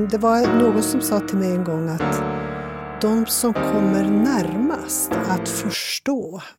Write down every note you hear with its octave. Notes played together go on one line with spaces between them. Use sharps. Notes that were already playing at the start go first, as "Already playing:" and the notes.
Already playing: C#2 C#3
A2 F#3 A#3 D#4 F#4
D2 D3 F#3 A#3
D#2 D#3 G3 C4 D#4
A1 A2 F3 A#3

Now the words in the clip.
Det var någon som sa till mig en gång att de som kommer närmast att förstå